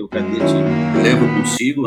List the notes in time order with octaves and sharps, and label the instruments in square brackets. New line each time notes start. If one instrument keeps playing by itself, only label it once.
[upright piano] F#2 [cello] G#3
[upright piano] D#3 F#3 C#4 E4
[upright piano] F#2 [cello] A#3
[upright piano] D#3 F#3 C#4 E4
[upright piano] A#2 [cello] B3